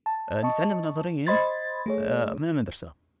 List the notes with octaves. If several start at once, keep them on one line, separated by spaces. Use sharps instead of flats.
A5
D#5 A5 C#6
C5 D#5 B5 C6 G#6 A6
A3 G#4 C#5